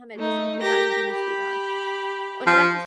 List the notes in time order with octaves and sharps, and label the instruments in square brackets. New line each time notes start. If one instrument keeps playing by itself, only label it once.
[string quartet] A3 D#4
G4 A#4 A#6
G4 B5
[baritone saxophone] F3